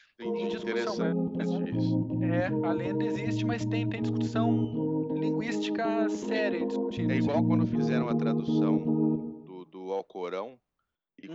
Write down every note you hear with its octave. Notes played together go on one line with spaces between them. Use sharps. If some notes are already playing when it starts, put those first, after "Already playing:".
G#3 F4 A#4
G#3 F4 A#4
F3 G#3 C4 G#4
F3 G#3 C4 G#4
A#2 F3 C4 D#4
A#2 F3 C4 D#4
C3 G#3 D#4 A#4
C3 G#3 D#4 A#4
A#2 G#3 D#4
A#2 G#3 D#4
A#2 A#3 D#4 G#4
A#2 A#3 D#4 G#4
D#3 C4 D#4 A#4
D#3 C4 D#4 A#4
G#3 D#4 G#4
G#3 D#4 G#4
G#3 C4 F4 A#4
G#3 C4 F4 A#4
A#2 F3 A#3 D#4
A#2 F3 A#3 D#4
D#3 A#3 F4 G#4
D#3 A#3 F4 G#4
D#3 A#3 D#4 G#4
D#3 A#3 D#4 G#4